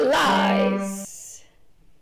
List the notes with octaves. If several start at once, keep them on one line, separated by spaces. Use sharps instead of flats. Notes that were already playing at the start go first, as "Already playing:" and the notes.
G3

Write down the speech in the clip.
lies,